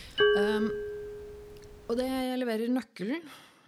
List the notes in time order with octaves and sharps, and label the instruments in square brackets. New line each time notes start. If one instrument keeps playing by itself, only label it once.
[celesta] G#4 G6 G#6 F#7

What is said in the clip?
Um, og det jeg leverer nøkkelen